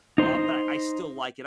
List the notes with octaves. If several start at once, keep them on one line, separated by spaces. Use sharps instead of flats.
D#4 C5